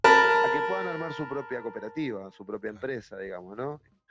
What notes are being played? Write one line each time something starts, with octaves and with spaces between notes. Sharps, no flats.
A#4 A5 B5